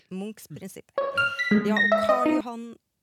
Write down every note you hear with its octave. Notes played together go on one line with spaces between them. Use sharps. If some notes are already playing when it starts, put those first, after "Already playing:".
C#5
F6
B6
G#3
A#6
E5
D#5
D#4